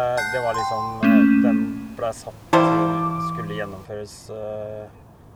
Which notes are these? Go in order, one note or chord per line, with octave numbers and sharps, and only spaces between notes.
F#5 A5 F#6 G6 C7
G5 C6
A3 A#3 C#4 D#7 E7
E3 G3 A#3 E4 C5 A5 D6